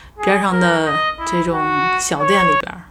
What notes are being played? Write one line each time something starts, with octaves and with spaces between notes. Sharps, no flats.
G#4
A#4
D#5
E4
F#4
C#5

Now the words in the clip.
边上的。这种小店里边